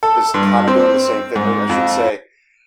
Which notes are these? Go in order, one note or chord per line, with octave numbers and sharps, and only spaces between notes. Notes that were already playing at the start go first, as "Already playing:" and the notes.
A4
G2
C4
G#2
F2